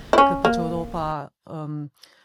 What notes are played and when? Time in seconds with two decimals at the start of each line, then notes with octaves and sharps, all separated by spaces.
0.13 E4
0.18 C#4
0.45 A#3